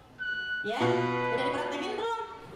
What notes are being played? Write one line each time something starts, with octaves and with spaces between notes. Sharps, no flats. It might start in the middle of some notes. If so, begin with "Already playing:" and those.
F#6
B2 F4 F#4 B4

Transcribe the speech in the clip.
ya udah dipraktekin belum